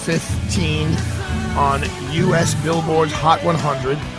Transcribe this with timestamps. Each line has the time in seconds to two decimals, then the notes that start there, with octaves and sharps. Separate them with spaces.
0.29 E2 G2 A#2
0.86 F2 A#2
1.28 D#1 G#1 E2 A3
2.18 C3 D#3 F3 A3
2.38 F1 B1 A2 D#3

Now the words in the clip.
15 on U.S. Billboard's Hot 100,